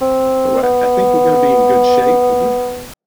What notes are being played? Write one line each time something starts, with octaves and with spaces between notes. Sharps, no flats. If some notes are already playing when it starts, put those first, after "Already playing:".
C4
B3